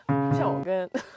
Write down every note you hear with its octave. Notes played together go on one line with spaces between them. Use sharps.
C#3
C#3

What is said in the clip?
像我跟